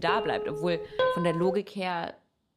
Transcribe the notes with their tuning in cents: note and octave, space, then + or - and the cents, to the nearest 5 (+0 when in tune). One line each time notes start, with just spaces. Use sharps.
G#4 +30
C5 -40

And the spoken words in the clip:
da bleibt. Obwohl von der Logik her